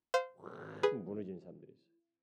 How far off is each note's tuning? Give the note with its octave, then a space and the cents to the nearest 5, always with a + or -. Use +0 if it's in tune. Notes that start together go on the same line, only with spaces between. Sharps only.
C5 -20 F5 +5
G#4 +0 B4 +0